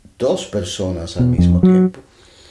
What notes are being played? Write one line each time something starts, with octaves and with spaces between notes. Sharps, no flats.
B2
F2
F#3